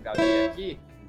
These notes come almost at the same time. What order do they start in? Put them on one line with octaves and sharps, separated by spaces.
C5 E4 C#5